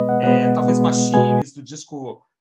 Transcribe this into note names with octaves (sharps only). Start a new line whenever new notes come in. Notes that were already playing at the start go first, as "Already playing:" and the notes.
Already playing: B2 G#3 B3 B4 D#5
F#5
B2 G#3 B3 F#5
B2 G#3 B3
B2 G#3 B3 G#5